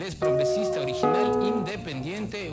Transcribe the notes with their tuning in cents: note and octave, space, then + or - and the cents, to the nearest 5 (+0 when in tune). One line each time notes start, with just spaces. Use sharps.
F#4 +0 D#5 +0
B3 -5 G#4 +25